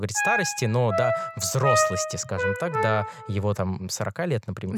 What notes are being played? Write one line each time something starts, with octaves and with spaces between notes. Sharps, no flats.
G#5
E5
D#5
B4
A4